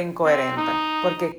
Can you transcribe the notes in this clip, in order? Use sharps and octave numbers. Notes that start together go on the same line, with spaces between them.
C4
D#4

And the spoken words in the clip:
incoherente, porque